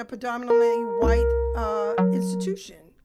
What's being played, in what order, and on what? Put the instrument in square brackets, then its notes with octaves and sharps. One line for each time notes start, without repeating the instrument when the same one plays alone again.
[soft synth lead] A#4
[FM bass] C2
F#3